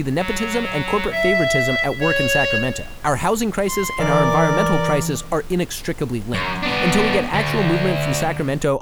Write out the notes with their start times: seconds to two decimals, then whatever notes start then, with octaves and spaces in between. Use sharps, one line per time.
0.17 F#3
1.12 E5
2.00 C#5
3.68 C6
3.99 E3 A#4 D5 D6
6.34 F#2
6.63 B3 D4
7.33 D2